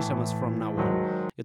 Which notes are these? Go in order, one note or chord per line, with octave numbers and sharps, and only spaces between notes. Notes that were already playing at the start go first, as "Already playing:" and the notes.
Already playing: A2 E3 A5
G#2 D#3 F#3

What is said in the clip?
chama-se From Now On. Eu